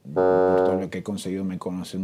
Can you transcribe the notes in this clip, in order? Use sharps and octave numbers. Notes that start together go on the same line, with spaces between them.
F#2